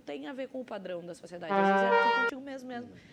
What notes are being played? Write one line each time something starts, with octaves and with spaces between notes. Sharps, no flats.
G3
A#4